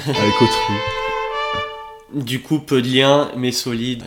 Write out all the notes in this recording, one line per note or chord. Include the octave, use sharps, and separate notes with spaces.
A4 B4
C5
D5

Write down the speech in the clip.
avec autrui. Du coup, peu de liens, mais solides.